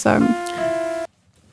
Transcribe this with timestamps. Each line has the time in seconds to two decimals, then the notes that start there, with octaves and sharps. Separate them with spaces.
0.21 F4
0.58 E4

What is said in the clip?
sagen.